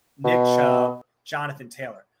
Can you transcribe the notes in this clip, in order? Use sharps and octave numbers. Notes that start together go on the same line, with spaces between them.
B2